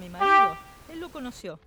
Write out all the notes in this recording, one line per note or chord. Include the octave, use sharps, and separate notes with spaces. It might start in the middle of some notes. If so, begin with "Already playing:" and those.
G4